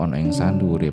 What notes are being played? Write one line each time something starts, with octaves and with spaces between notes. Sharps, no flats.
C#3 F#3 C#4 D4